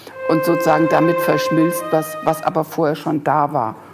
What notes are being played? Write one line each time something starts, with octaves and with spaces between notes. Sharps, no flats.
C5
D#5